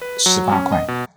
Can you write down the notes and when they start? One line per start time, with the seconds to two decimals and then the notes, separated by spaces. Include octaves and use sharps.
0.01 B4
0.26 F#3
0.52 C#4
0.72 D#5
0.88 B2